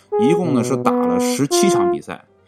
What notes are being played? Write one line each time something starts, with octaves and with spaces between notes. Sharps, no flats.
G#4
B2
B3
F4